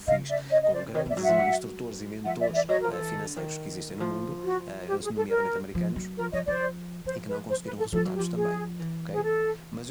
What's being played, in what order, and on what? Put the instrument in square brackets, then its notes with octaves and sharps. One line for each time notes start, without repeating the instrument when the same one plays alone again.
[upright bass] C#3 [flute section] D#5 F5
[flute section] D5 E5
C#5 D#5
D#5
C5 D5
[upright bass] D#3 [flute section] C#5 D#5
[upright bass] E3 [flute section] D5 E5
[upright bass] F#3
[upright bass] F3 [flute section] E5 F#5
[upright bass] F#3
[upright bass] F3 [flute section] E5 F#5
[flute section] D5 E5
[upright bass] E3
[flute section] D5 E5
[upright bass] F#3 [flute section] C#5 D#5
[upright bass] F3 [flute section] A#4
[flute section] A4
[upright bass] E3
D#3
D3
D#3
F3
[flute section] F#4
G4
G#4
A4
A#4
[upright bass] F3
F#3
[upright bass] F3 [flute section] A#4
[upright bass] F3 [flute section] C#5 D#5
[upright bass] F3 [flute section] C5 D5
[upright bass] F3 [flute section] C5
[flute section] B4
C5
B4
A4
[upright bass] F3 [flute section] A4
[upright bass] F#3
[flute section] G4
[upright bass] F3
[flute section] G#4
[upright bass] E3
[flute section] G#4
A4